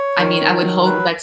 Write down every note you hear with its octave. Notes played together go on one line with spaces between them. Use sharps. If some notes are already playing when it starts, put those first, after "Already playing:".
Already playing: C#5
D#3
F#3
B4